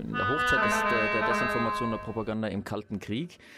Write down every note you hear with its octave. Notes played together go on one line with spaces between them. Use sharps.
B3
B3
A3
G#3
A3
G#3
A3
G#3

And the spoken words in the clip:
in der Hochzeit des, der, der Desinformation der Propaganda im Kalten Krieg,